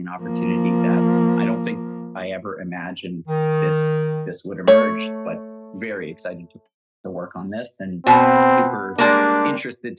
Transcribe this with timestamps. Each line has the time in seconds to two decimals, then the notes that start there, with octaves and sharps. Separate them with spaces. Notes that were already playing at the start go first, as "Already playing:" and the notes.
0.20 F3 A#3
3.28 D#3
4.67 A3 C#5
8.07 B2 C4
8.98 G3 G#3 A#3 D4